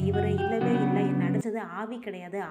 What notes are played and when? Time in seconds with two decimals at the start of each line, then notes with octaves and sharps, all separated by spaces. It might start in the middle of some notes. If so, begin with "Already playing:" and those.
Already playing: F#2 C#3
0.14 F#4
0.38 G4
0.61 C#3 F#3 B3 D4 F#4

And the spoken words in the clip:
இவர் இல்லவே இல்லை. என்னை அடித்தது ஆவி கிடையாது.